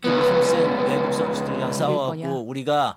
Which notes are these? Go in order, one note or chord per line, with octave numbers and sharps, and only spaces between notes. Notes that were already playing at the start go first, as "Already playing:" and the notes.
C#2 B3